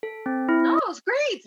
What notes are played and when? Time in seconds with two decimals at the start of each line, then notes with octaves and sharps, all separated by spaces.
0.03 A4
0.26 C4
0.49 E4